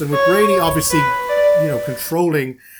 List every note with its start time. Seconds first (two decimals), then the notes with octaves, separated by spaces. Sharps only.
0.13 C#5
0.91 B4
1.29 D5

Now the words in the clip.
And with Brady obviously, you know, controlling